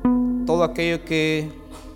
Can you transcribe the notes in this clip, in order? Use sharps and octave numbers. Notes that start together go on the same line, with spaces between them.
B3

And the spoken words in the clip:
todo aquello que